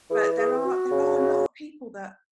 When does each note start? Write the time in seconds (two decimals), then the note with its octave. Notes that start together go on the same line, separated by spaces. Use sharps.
0.10 E3 G#4
0.37 G#4
0.64 F#4
0.91 C#3